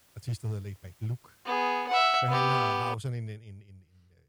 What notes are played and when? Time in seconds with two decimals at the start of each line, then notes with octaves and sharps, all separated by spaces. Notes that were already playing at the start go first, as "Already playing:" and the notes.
1.45 B3 G#4
1.89 E5 F#5
2.28 B3 G4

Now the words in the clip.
artist, der hedder Late Back Luke. Men han har, har jo sådan en, en, en, en, en,